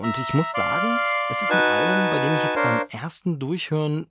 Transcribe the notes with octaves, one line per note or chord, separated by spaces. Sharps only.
E5 A#5
D5 F5 C6 F6
D#4 F#4 B4 G#5 A5
D4 A#4 C5 C#5 F5